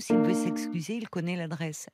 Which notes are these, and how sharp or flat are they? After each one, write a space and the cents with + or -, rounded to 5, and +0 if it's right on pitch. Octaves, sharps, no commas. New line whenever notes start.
A#3 -20 D4 +40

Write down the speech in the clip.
S'il veut s'excuser, il connaît l'adresse.